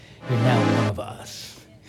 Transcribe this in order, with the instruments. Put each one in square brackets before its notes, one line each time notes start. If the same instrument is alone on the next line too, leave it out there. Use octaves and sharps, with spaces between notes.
[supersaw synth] E3 G#3 C4 D4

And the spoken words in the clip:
You're now one of us.